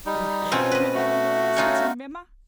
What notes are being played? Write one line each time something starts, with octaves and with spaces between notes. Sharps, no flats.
G3 D#4
B2 C4 C#4 F4
B4 D#5
A3 F#4
C#4 D#4 F4